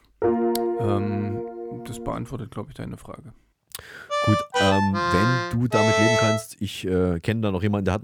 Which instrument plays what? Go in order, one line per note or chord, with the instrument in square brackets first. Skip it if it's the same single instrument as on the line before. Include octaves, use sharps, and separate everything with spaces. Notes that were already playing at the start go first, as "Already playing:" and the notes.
[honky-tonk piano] A#3 F4 A#4
[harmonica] D5
B4 G5 B5
A5
F3
A4 E5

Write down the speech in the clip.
ähm, das beantwortet, glaube ich, deine Frage. Gut, ähm, wenn du damit leben kannst, ich äh, kenne da noch jemanden, der hat